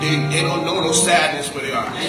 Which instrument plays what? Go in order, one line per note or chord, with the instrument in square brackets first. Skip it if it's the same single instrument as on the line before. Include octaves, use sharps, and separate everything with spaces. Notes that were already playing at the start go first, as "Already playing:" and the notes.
Already playing: [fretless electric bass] D3 [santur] G4
[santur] F5
F5
C#4
F5
F5
[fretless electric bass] F3 [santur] A#3
[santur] F3 [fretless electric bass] G3